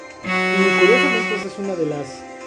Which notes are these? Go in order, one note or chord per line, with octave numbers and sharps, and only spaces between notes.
F#3 F#4